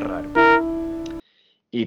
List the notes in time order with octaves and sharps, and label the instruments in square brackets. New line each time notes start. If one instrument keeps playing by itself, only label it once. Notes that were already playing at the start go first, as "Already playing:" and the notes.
Already playing: [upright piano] D4
[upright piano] E4 [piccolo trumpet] A#4